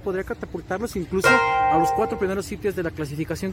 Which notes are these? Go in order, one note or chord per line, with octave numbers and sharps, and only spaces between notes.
A#4 C5 G5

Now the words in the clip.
podría catapultarlos incluso a los cuatro primeros sitios de la clasificación.